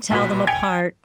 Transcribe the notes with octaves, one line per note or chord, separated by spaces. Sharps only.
B1 A#2 F#4 B4 B6
G5 G#5 G#6 C#7 D7 F7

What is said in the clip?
tell them apart